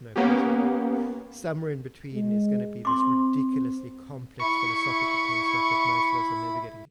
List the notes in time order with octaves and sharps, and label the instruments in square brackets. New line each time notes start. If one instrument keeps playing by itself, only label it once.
[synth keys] A#3 B3 C#4 G4
[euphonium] G#3
[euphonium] C4 [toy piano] C6 D6
[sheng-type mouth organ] E4 B5 [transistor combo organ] C#6